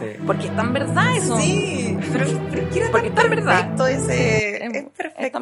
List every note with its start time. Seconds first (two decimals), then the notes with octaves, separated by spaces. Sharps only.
0.12 G2 D#3 E4
0.58 A2 E3
1.03 F#2 D#3 F#4
1.49 G2 E3
1.93 F#2 D#3 G4
2.40 E2 B2 B4
2.85 F#2 E3
3.29 A2 E3
3.75 E2 C3 E3 A4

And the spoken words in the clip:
Sí. Porque está en verdad eso. Sí, pero ¿por qué era Porque tan está en verdad. perfecto ese? Sí, es, es- perfecto.